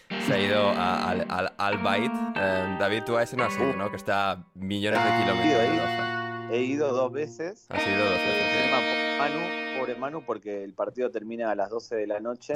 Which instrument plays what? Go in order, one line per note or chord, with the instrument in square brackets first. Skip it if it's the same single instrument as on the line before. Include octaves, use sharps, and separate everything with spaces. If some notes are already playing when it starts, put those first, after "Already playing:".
[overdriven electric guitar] G3 A#3
[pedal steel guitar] A3 A#3 A#4
D#4 G4 G5 A5
G3 B4 C#5
[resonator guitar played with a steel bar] A#2 [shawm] F#4 [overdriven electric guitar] F5
[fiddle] A#3 D#4